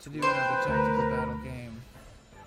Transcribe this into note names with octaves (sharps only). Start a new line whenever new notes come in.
B4 C5 G5
D2 A#4 A#5